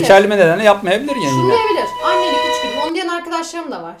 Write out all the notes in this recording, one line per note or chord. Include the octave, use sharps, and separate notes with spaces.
B5
B4 D#5 B5